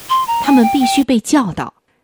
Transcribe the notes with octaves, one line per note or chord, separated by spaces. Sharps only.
C6
A#5
G#5
G5
G5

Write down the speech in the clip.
他们必须被教导，